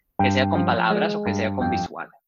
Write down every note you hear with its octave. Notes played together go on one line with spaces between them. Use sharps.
G2 G5
F3
G#3
G2
F2 G5